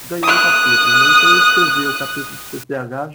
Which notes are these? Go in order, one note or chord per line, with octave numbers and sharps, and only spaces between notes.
D#6 F#6